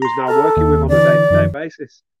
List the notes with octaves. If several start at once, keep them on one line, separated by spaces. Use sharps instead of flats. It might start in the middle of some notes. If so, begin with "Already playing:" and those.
A#5 C6
A4 A5 A#5 F6
D#2
D3 E3 D5
F#2 D#3 F3